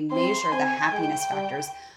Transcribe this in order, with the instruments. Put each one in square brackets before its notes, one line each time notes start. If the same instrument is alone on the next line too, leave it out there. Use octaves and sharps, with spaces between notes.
[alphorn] C4 [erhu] C6
[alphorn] C4 [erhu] G#5
[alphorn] G#3 [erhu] G5
[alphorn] G3